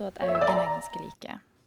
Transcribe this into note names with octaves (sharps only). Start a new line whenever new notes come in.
C#5
E5
E6
D5
A#5